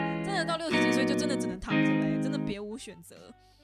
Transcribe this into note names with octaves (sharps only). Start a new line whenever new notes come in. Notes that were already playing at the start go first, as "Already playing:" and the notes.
Already playing: E3 G#3 C#4 F4
A#2 F#3 B3 D#4
D#3 G#3 C4 D#4